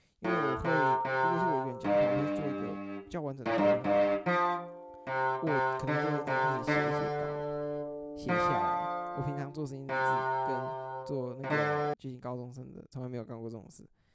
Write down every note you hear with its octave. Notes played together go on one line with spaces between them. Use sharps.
A2
C3
C3
G2
A2
G2
G2
F3
C3
C3
D3
C3
D3
F3
C3
C3
D3